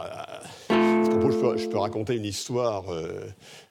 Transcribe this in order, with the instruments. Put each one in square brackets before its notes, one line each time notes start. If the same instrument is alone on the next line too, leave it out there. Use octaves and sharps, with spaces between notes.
[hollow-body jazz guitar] A3 F4 A4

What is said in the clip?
À, ce propos, je peux, raconter une histoire